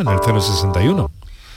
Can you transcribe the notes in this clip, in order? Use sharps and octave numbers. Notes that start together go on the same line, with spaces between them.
G3 A3 D4 G4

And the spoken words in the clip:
En el 061.